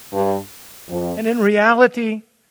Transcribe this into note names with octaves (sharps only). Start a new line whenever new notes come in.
G2
F2